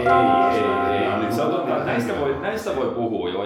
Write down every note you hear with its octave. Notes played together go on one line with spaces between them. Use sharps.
C4 F5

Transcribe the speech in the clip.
Ei, tässä ei, näin. ei. Nämä on niinku Se on totta, näistä, voi, näistä voi puhua joo.